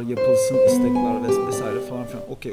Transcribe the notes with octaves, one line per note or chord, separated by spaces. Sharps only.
C5
C5
B3
G#5
G4
D5